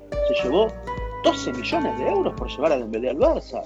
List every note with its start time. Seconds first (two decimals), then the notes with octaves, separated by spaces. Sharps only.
0.12 D5
0.39 F#3
0.87 B4
1.25 C#4
1.72 A3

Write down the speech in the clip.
se llevó 12 millones de euros por llevar a Dembélé al Barça.